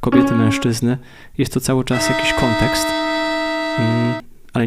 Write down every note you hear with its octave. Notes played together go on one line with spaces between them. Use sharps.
C#4
D#4 E5